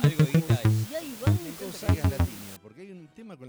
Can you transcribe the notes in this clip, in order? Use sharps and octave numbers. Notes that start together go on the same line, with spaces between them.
D3
D#3
E3
A#2
A2
G#2
F#2
F#2
F2